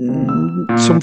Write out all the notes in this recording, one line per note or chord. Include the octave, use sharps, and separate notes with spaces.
C3
E6
A#2